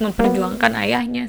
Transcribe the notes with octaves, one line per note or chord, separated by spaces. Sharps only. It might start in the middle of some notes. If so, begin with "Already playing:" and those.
A#3 B3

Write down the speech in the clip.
memperjuangkan ayahnya